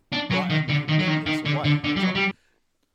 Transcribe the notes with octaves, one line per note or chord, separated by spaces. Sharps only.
D4
F#3
D#3
D3
D#3
F#3
D#3
D#3
D3
D3
D3
G3
F#3
G3